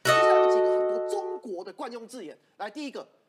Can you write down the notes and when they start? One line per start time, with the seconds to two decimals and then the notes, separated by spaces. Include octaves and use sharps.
0.05 F#4 A4 D#5